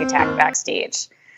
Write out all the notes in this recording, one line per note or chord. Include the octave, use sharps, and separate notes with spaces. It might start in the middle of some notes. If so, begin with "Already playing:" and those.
Already playing: C4
D#2 D#3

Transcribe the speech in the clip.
attack backstage.